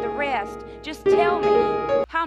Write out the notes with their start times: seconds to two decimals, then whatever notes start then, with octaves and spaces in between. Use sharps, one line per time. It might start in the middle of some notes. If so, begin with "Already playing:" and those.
Already playing: G#4 A#4
1.06 G4
1.12 G#4
1.43 G#4
1.55 A#4
1.89 C#5